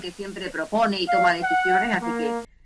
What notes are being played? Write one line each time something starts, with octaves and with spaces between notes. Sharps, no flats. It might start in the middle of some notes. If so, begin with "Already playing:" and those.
F5
F#5
A#3